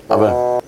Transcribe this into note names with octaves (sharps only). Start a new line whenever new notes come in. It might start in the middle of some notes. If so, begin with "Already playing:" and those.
A2
B2